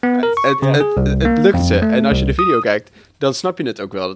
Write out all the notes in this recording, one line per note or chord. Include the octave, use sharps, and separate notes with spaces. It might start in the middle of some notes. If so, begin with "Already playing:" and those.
B3
A#4
C#6
C#3
G#4
C2
A#3
F2
A3
C2
D#6